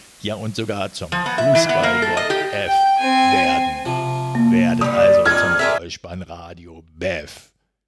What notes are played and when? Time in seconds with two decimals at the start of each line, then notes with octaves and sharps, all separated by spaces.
1.12 F3
1.26 B3
1.38 E5
1.55 E3
1.69 B3
1.83 A#3
2.02 A4
2.17 D#5
2.30 G4
2.67 G5 G6
2.98 C4 G#5
3.85 C3 F3
4.35 A#3
4.81 D3 G3 D#6
5.25 F2 C4 D#4 D5 F6 G#6
5.59 G3 F4 G#4 A#4 E5